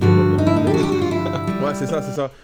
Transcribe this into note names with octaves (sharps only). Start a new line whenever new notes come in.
G2 D3 F3 F#4
D#4
E4
D#4
G4
F#4
G4
F#4
F4
E4
G3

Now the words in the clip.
Mais moi bien. Mais ouais, c'est ça, c'est ça.